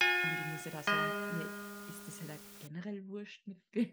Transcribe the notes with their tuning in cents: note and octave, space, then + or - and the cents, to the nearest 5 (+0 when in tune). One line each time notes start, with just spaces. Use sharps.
F4 +45 G#5 -15
G#3 -40 D#5 +10